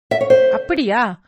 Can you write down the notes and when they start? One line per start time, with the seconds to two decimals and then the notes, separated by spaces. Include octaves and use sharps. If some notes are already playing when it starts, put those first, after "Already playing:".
0.11 E5
0.21 C#5
0.30 C5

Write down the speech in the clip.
அப்படியா?